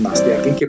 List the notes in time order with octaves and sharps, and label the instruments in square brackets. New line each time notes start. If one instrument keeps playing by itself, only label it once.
[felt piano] E3 G3 C4 [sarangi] D5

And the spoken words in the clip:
más, de alguien que